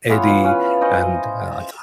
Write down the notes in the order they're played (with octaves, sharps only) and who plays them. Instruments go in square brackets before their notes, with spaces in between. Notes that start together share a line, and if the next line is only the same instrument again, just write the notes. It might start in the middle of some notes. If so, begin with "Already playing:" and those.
[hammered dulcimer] E3 B3 F4 C#5
C#4 B4 F5
C5 D#5 G#5 C#6